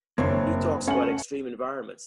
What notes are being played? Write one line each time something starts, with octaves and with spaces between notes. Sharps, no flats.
F#1 A#3 C4 D4 C#5
A3 C#4 F#5 F#7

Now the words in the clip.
He talks about extreme environments.